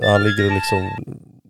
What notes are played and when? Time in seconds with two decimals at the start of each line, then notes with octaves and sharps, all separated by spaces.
0.02 A6
0.14 F6
0.26 G#6
0.38 A#6
0.50 A5